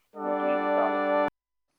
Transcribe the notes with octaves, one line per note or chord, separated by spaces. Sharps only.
G3 D4 A4 D5 F#5